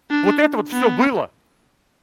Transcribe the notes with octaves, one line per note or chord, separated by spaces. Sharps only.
D4
B3